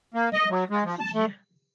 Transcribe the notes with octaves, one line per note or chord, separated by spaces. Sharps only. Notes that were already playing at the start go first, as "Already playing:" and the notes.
A#3
D#5
F#3
G#3
F3
A5
A3